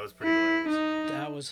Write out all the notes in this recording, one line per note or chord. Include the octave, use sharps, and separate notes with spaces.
E4
D#4